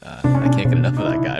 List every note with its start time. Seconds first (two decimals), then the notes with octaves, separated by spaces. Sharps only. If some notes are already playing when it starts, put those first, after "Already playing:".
0.24 C3 D4
0.35 C#4
0.45 B2 D4
0.65 B2
0.85 C3
0.97 D#4
1.05 C#3 E4